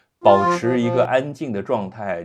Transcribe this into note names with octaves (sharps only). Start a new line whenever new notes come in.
F4
F3
F3
F3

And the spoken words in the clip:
保持一个安静的状态。